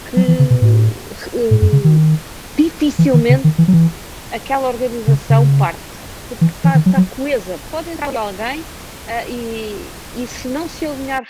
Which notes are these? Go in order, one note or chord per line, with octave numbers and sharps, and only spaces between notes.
F#3
E3
C#3
B2
A2
A2
F#2
C#3
D#3
E3
D#3
C#3
D#3
E3
F#3
E3
C#3
C#3
E3
E3
D#3
F#3
F#3